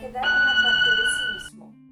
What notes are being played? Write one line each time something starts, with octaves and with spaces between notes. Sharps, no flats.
F#6